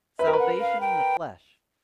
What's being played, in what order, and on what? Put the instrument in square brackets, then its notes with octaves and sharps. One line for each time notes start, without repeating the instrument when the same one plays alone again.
[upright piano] B4 [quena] E5
[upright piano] A#4
B4
[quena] F#5
F5
G5